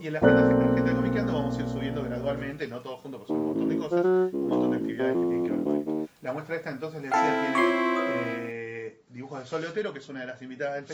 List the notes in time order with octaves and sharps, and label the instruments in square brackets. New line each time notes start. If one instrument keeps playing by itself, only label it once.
[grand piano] B1 A#3 C4 A4 D5 F#6
[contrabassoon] D#2
A1
F3
F#3
C#2
B1
A1
C3
F2
E1
D2
D#2
[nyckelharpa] C4 E4 [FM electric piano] A4 F5 [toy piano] G5 B5
[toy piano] F4 D6 [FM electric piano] C#5 C6
[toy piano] B4 D#6